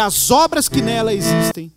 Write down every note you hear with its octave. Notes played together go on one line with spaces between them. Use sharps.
C3 E3
E3 A3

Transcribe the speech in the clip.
as obras que nela existem